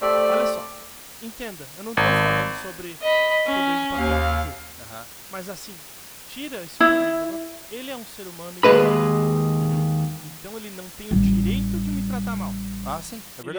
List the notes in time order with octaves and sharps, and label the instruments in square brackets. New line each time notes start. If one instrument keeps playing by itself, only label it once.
[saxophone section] A3 C4 G4 D5
[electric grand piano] G#1
[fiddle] D#5 B5
C#4
[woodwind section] D#2 [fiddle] F5
[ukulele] E4
[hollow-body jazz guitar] D#2 G#2 G#3 B4 B5
[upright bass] A1 G3